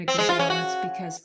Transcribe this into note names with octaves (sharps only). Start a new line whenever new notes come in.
C4
G#3
F4
C#4
F#4